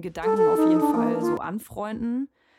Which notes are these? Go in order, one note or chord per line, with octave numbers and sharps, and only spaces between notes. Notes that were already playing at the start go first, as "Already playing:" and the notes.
A4
A4
D#4
D4
A#3
F4